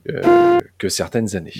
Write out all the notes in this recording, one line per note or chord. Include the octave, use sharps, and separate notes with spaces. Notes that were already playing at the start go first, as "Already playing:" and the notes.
F4